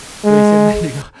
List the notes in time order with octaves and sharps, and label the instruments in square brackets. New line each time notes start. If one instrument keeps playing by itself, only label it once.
[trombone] G#3